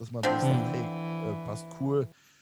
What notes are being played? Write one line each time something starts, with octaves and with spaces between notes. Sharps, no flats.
D3 E3 F3 C4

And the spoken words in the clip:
dass man sich Mhm. sagt, hey, äh, passt cool.